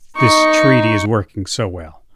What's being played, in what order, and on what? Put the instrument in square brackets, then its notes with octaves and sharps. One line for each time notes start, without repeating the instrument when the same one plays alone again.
[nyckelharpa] D#4 C#6